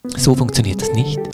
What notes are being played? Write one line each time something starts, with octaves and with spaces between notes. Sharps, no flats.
B3
C3
C4
G#4
G3
A4
D3
G4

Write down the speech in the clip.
so funktioniert das nicht.